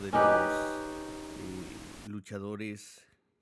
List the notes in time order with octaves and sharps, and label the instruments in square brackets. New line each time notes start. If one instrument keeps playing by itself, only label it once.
[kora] C#4 D#4 G4 B4